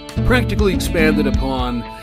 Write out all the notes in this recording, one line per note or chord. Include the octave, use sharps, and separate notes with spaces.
C#2 A#2 A3
B1 E2 C#4
F#1 G#3 B3